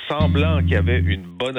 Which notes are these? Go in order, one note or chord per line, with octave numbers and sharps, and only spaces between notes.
F2 D#3